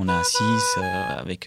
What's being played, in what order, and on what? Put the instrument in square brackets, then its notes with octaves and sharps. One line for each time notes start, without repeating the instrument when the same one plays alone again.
[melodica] B4
B4
G#5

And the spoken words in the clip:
on est à six euh, avec,